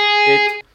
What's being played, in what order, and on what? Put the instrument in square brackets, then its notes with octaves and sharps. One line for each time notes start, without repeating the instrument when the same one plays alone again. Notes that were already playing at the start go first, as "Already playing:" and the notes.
Already playing: [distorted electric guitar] G#4